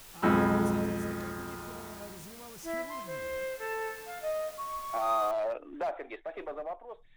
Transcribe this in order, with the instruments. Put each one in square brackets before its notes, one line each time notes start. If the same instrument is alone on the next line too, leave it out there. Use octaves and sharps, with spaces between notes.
[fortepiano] B1 F2 G#2 B5 E6
[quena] E4
C6
C5
A4
F5
D#5
C#6
D#6